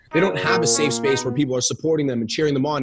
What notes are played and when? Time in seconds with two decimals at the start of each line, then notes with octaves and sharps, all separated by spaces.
0.13 F#2 F#3 D#4
0.44 A#2 A#3 D#4
0.75 A#2 A#3 C#4
1.04 B2 B3 D#4